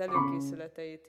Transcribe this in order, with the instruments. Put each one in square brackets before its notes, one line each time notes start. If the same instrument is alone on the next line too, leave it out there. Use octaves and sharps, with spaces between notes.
[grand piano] D6
C#3 B5 C#6